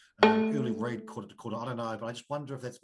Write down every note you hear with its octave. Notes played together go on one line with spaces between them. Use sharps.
A3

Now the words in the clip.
um, early read quarter to quarter, I don't know, but I just wonder if that's